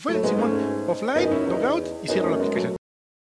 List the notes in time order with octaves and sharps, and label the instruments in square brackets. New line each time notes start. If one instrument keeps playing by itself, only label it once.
[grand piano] F#3 A3
[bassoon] A2
[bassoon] G#2 [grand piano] G#3 B3
[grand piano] A3 C#4
[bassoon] F#2 [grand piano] B3 D#4
[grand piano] D#4
C#4 E4
[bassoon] E2 [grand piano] B3 D#4
[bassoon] F#2 [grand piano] B3 D#4
[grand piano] A3 C#4
G#3 B3
F#3 A3